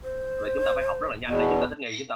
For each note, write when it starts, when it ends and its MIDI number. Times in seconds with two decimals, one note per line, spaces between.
0.04 1.07 72
1.27 1.64 40
1.27 1.64 47
1.27 1.68 59